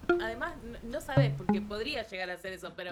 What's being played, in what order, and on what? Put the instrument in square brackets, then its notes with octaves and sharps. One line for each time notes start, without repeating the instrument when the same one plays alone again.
[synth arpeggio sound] F4
C#3
G#3